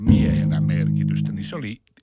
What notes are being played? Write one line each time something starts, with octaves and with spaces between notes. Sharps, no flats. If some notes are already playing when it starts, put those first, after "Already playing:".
G#2 D#3